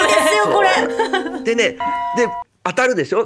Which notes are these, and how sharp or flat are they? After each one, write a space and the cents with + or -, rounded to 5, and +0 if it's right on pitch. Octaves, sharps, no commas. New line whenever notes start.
D#5 +0 C6 +10
C4 +0 A#4 +0
F5 +0 B5 -20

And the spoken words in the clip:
熱いですよこれ。でね、で、当たるでしょ？